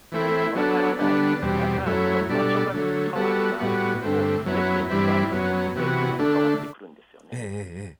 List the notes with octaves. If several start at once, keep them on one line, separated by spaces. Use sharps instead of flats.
E3 A3 C4 E4
F#3 B3 D4 A4
D3 G3 B3 D4
E2 B2 G3 C4
F#2 F#3 A3 E4
B2 G3 D4 A4 D5
D3 F#3 A3
G3 B3 F#4 A4
A2 G3 B3 F#4
G2 D3 A3 C4
F#2 F#3 B3 E4
G2 E3 G3 C4 E4
F#2 F#3 B3
C3 E3 B3 F#4
D3 A3 D4